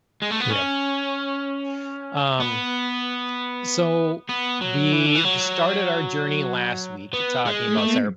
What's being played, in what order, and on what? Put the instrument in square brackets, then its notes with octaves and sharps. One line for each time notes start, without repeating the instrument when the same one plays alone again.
[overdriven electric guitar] G#3
A3
B3
C#4
B3
B3
F#3
E3
D3
E3
F#3
B3
G#3
A3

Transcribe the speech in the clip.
Yep. Um, so we've started our journey last week talking about Mhm.